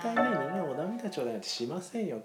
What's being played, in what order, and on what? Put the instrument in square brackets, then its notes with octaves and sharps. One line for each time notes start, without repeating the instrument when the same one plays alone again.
[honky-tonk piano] C#5 D#5 F#5 A5 E6 A6